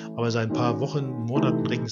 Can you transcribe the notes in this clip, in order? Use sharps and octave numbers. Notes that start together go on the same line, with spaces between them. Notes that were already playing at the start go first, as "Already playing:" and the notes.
Already playing: E3 A3 C#4 E4
D#3 G#3 C#4 F#4
C3 E3 A3 D#4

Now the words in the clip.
Aber seit ein paar Wochen, Monaten regnet